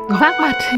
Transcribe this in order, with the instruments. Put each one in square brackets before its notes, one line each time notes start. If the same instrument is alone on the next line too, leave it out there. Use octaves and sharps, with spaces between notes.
[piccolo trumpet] F#5